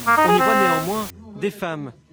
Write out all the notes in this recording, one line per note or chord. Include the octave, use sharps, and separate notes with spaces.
A#3
D#4
G#4
C4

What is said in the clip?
On y voit néanmoins des femmes